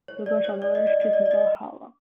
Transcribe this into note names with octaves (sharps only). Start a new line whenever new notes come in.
C#5
D5
C#5
D5
D#5
D5
D#5
D5
D5
D#5